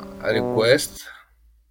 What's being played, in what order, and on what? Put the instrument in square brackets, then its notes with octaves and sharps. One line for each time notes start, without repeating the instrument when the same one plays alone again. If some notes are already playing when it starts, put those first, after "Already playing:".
Already playing: [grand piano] G3 C#4
[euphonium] B2